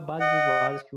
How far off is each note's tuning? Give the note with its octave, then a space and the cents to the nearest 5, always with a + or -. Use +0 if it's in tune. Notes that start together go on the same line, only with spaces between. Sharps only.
D#5 -25 F#5 +15